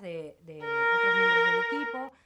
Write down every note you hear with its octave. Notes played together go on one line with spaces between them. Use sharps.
A#4